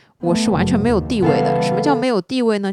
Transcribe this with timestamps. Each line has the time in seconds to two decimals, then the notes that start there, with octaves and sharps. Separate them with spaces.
0.22 A3 B3
0.54 F#1
0.85 D#2
1.23 C#3 E3 G3 B3 A4 F5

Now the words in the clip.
我是完全没有地位的。什么叫没有地位呢？